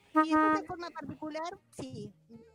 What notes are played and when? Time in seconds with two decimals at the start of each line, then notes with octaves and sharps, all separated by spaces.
0.15 D#4
0.30 D#4